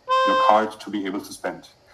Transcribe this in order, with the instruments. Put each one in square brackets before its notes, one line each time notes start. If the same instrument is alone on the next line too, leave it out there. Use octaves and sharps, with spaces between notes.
[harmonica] C5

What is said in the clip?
your card to be able to spend?